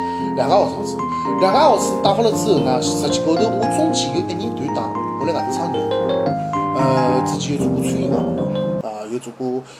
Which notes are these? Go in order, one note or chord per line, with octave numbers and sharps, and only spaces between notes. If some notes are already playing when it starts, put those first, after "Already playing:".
Already playing: F2 A#5
C3 F3 G#3
F2
C3 F3 G#3
E2 C6
C6
C#3 G3 A#3 A#5
C6
E2 G#5
C5
A#4
C#3 G3 A#3
C5
G#1 C#5
G2 F3
G#1 A#4
G2 F3
A#1 C5
A#2 F3 C4 F5
A#1 G#5
A#2 F3 C4
G#2
F3 A#3 F4
G#2 A#5
F3 A#3 F4 C6
G#2 A#5
G5
F3 C4 G4
G#5
G#2 A#4
C5
F3 C4 G4
C#5
G#1 F5
G2 G3 C6
G#1 A#5
G#5
G2 G3
G5
F1
E2 C3 G3 A#3
F1 C5
C#5
E2 C3 G3 A#3
A#4
G1 C5
C5
E3